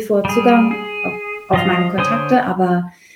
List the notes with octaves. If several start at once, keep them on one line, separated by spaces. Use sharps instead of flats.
G3 G#4
G#4
F3 D#5 F5
D3 C5 C#5 G#5 D#6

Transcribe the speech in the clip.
vor Zugang auf, auf meine Kontakte, aber